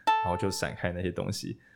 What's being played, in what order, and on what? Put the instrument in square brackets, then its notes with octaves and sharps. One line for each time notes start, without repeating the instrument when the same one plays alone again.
[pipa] A4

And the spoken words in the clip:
然后就闪开那些东西，